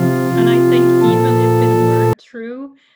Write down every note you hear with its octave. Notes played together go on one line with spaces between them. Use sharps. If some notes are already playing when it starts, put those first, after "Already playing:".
Already playing: C3 F3 F4
C3 F3
A#2 F3 A4
A#2 F3